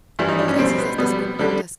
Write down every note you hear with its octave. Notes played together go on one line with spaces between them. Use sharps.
G2 E3 G3 E4
D#4
D4
C#4
B2 G3 C4
B3
B2 G3 B3
D3 G3